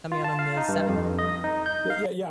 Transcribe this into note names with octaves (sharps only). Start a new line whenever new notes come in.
F4
A5
F5
D#4
G2
F2
D#5
D#4
G6
F5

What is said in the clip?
Coming out on the seventh. Yeah, yeah, yeah.